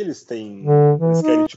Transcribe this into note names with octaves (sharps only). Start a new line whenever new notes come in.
D3
E3
D#4